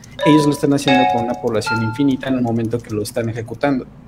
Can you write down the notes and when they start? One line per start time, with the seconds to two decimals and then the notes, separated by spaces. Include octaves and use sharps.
0.19 C#5 D5 B5
0.88 C#5 F#5 G#5 A#6 C#7 E7
1.66 A5 F6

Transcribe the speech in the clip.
ellos lo están haciendo con una población infinita en el momento que lo están ejecutando.